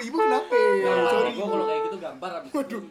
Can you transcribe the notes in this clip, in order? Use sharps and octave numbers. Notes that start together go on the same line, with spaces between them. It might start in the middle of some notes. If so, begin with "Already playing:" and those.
A4
B4
B4
A4